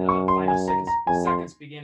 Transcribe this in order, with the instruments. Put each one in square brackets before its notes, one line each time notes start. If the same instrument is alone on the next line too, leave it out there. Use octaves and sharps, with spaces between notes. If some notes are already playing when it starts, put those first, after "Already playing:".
Already playing: [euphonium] F#2
[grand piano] C#6
C6
G#5
A#5
A#5
[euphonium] F2 [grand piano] G#5
[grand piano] C6